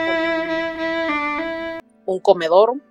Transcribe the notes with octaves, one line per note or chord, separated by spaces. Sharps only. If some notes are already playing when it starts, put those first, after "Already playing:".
Already playing: E4
E4
E4
D4
E4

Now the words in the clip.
Pone un, un comedor